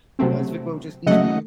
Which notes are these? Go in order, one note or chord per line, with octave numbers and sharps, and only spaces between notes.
C3 F#3 A3 C4
C#3 F#3 A3 D#5 F#5